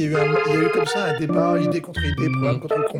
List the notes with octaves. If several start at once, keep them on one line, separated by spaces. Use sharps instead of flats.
G#4 A4 F5 C6 D#6
A#4 F#5 F6 A6
F3 D4 D5
E2 A#5 G6
C3 D6
A4 D#5 E5